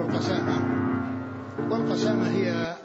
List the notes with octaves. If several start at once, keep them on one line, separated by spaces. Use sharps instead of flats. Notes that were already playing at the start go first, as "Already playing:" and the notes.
Already playing: A#2 D3 D#3
G#2 C3
G2 A#2
A#2
F2 G#2
G2
A#2 D3
A#2 D3
A#2 D3